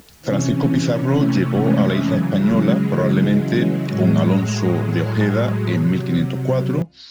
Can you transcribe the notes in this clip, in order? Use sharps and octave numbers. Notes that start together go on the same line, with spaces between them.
C3 E3 C#4
A3
G#3
C#3 E3 F#3
G#3
F#3
G#3
A2 F#3
F#3
C3 F#3